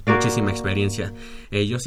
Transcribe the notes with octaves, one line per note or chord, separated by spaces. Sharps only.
A#3 F#4 D5 F5